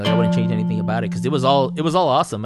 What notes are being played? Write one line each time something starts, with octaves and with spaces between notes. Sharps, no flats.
F3 D5 C6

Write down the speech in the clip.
Like, I wouldn't change anything about it because it was all. It was all awesome.